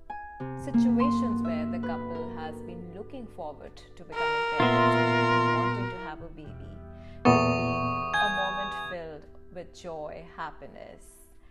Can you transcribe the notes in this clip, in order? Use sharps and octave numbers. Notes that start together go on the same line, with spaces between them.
G#5
C3
A#3
C6
E5
B4
A#4
A#4
A#2 B3 F4 E5 C6
E2 A#2 B3 A4 C#6 D#6
G#5 D#6 G6 G#6